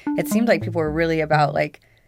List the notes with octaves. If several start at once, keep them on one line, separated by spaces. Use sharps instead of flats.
D4
G#3
A2
C2
D3